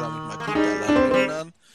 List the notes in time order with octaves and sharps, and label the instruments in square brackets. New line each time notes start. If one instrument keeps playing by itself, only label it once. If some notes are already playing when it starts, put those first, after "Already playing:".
Already playing: [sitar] D#3
A#3
G#3
[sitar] G3 [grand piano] D#4
[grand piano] D4
C4
C4
[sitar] G3